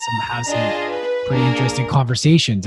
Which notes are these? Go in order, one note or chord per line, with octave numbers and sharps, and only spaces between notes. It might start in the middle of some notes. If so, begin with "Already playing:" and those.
Already playing: A#5
D4 F4 G#4 D#5
B4
A#3 D4 G#4 A#4